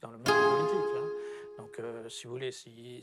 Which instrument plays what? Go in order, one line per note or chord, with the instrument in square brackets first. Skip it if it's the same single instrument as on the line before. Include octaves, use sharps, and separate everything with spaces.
[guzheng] F4 G#4